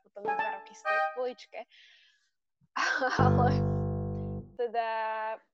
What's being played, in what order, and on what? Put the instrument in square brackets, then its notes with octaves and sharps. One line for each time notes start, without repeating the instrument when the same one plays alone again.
[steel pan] A4 G#5
A5
[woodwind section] D#5 G5
[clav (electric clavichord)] G1